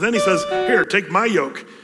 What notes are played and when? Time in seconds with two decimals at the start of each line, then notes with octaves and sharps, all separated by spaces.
0.16 D5
0.51 F#4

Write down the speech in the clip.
Then he says, Here, take my yoke